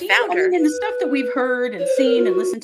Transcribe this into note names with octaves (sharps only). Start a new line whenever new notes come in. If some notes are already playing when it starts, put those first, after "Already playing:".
G#4
B4
C#5
C5
B4
A#4
F4
F#4